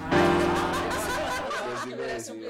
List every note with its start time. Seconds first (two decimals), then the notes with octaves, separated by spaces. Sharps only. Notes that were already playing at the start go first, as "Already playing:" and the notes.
Already playing: F2 D#3
0.11 F2 D#3 G3 D4 F4